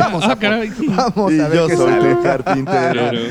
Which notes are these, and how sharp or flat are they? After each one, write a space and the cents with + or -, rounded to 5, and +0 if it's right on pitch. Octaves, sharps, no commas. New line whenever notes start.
F4 +5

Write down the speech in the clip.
vamos Ah, a, caray. vamos Y a ver yo qué soy sale. tu carpintero.